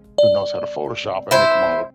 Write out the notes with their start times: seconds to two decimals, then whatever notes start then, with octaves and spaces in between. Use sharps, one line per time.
0.18 D5
1.31 E4 C5